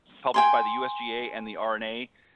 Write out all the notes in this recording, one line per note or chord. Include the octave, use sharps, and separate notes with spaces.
G5 G#5 C6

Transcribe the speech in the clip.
published by the USGA and the R&A.